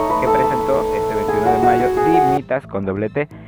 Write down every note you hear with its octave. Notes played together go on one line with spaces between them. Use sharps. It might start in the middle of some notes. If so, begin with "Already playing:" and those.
Already playing: A3 D#4 C#5 C#6
B4 B5
A4 A5
B4 B5
G#4 G#5
F#4 F#5
F#4 F#5
F#4 F#5
G#4 G#5
F#4 F#5